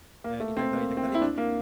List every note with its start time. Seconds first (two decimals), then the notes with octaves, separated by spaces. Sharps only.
0.24 A#3
0.40 A3
0.57 C4
0.73 A#3
0.97 C4
1.14 E4
1.21 D4
1.38 A#3